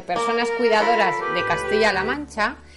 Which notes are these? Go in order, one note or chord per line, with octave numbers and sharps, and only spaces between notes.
A#3 A#4
F4 A4 B5
G4 B4
G4 G5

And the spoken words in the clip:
personas cuidadoras de Castilla-La Mancha,